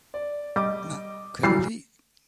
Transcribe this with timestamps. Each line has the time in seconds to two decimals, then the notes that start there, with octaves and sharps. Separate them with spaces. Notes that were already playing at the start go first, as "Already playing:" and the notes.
0.14 D5
0.56 G3 D#5 D6
1.43 E3 F#3 G3 C7